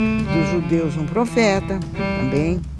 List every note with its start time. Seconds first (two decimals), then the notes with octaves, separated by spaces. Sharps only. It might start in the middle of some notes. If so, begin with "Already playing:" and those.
Already playing: A3
0.26 G3
0.60 F3
1.28 E3
1.95 G3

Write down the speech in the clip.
dos judeus, um profeta também,